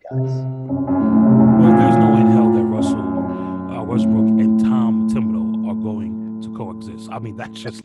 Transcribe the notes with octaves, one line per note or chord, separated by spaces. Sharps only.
C3
F#2
F#2
A2
A2
C3
F#2
A2
A#2
A2
F#2
F#2
A2